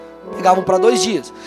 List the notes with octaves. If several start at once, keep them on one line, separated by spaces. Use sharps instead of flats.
F#3 G#3 A3 F#4 C5 C#5
F#4